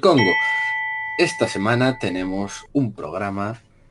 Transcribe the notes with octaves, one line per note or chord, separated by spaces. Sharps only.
A5 B6 C#7 G7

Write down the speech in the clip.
Congo. Esta semana tenemos un programa,